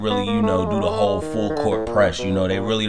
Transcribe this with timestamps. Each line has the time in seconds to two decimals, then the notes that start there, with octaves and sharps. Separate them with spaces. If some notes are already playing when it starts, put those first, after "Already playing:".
0.10 B3
0.27 A#3
0.43 A3
0.58 A3
0.66 G#3
0.74 G3
0.82 G#3
0.91 A3
1.06 G#3
1.22 D#3
1.49 D#3
1.55 D3
1.71 A2
1.86 A#2
2.18 B2
2.50 A#2